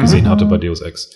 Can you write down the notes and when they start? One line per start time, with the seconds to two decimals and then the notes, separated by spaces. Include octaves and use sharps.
0.02 A#3
0.08 D#3
0.14 A#2
0.19 A2
0.25 G#3